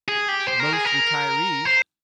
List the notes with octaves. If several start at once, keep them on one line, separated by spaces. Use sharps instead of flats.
G#4
G4
C5
A#4
G#4
A#4
C5